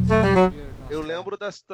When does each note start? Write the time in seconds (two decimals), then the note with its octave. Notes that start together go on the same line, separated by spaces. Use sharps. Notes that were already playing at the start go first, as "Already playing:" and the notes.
Already playing: E2 B2 F#3
0.10 A3
0.23 G3
0.35 F#3